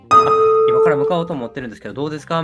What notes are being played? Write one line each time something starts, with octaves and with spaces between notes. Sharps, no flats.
A4 D#6